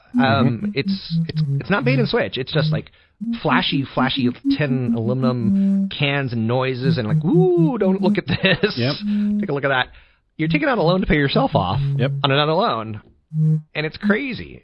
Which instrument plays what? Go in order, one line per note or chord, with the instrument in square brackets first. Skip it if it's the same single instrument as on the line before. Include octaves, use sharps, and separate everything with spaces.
[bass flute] B3
A#3
G#3
G3
E3
D#3
C#3
C#3
D#3
G#3
A#3
B3
C#4
B3
C#4
B3
C#4
B3
A#3
G#3
A#3
G3
E3
D#3
E3
E3
G3
G3
G#3
G#3
E3
D#3
D#3
D#3
C#3
D#3
G#3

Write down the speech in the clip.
Um, mm-hmm. It's it's it's not bait and switch. It's just like flashy, flashy tin aluminum cans and noises and like, ooh, don't look at this. Yep. Take a look at that. You're taking out a loan to pay yourself off. Yep. On another loan, and it's crazy.